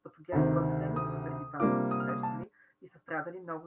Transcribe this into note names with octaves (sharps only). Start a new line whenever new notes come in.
D2 C3 D#3
D#6
C3 G3 A#3 D4 F4 D6
D#6
F6
D#6
A5